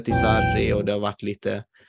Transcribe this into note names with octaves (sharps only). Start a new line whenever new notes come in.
E1 A#1 A#2 E3 F#3 C4 G5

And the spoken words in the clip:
till Sarri och det har varit lite